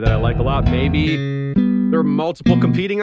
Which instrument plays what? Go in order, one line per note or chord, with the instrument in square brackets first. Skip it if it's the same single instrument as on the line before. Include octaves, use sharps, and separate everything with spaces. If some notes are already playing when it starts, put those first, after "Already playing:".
[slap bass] D1 G#1 A2
G#1 E2
C#3
G3 B3
B2 F3 A#3